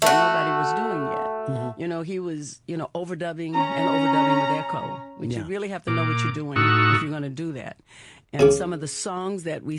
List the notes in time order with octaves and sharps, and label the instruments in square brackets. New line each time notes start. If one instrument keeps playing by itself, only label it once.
[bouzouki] A3 F#4
[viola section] C#4 A#5
[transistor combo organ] A#2 D6
A2 D#4 F#4 C#6 E6
[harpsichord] C#3 G#4 D6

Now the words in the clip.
that nobody was doing yet. Mhm. You know, he was, you know, overdubbing and overdubbing with echo, which Yeah. you really have to know what you're doing if you're going to do that. And some of the songs that we